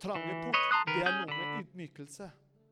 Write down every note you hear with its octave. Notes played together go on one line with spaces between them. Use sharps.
E3
B4 C#5 D#5
A5 A#5 C6 D#6 F#6
D#3 A#4 B4
C#4 G#4 G6
D3 B5